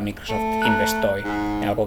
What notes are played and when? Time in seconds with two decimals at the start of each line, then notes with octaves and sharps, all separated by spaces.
0.29 A3
0.62 A#5 F#6
1.24 G#2